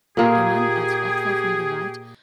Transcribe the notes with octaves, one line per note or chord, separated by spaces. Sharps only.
A#2 A#3 G4 G#4